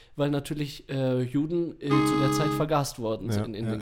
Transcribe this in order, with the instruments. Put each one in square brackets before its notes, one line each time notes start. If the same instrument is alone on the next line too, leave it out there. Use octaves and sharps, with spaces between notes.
[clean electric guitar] C#2 D#4 C6 [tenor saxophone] G#4